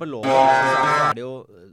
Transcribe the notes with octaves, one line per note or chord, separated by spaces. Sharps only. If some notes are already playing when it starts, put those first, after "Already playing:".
C3
A#2
C3
D3